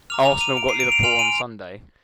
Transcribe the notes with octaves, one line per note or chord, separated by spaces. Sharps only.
A#5 D6 F6 F7
F7
D#7
D7
C7
D7
F7
G#5 C6 F6 F7
D#7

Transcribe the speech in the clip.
Arsenal got Liverpool on Sunday.